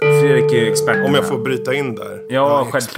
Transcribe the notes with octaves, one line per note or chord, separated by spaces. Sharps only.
D3 A4
G3 G#6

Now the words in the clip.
Fredrik är ju det- expert Om jag här. får bryta in där. Ja, är självklart.